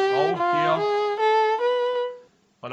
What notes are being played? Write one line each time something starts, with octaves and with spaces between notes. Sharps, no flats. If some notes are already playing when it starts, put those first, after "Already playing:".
Already playing: G4
F4
G#4
A4
B4